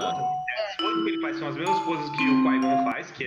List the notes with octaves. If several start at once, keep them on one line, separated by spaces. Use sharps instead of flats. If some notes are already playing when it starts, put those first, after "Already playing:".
F#5
E4
A5
C4
F5